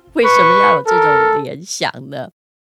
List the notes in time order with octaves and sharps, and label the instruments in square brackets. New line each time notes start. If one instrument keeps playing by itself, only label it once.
[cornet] B4 [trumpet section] C#6
[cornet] A4 [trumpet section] A#4